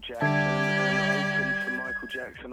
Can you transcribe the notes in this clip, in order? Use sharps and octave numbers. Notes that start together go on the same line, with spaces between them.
D3 G3 G4 D5 E5 A5 G#6